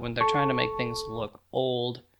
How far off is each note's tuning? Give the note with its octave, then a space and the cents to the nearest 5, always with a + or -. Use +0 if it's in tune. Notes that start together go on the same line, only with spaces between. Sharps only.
A4 -10 A5 +0 C#6 +0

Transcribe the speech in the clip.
When they're trying to make things look old